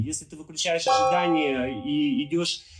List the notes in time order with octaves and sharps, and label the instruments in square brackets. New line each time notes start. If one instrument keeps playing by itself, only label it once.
[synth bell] C5 G5 C#6 E6